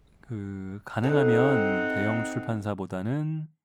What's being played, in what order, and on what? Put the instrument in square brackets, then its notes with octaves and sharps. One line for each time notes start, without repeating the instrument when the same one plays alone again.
[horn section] C4 D#4 F#5 [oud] A4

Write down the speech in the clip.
그 가능하면 대형 출판사보다는